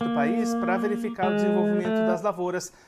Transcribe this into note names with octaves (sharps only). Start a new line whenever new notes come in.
A#3
G#3
A3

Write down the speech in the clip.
do país para verificar o desenvolvimento das lavouras.